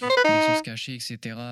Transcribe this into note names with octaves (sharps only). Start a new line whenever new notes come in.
B3
C5
B4
D#4